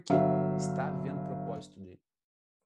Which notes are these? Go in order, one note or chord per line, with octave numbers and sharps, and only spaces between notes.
G1 F#3 E5 F5